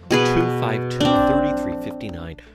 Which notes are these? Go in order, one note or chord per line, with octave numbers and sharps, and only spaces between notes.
B2 G#4 B4
C4 D4